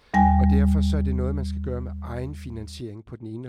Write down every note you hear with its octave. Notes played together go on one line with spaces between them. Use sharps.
D#2 G3 G5 G#5